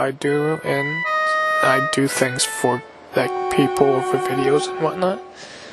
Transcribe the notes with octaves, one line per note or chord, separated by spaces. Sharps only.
B4
B5
D#5
B4
A4
F#4 G5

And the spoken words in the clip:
I do and I do things for like people for videos and whatnot.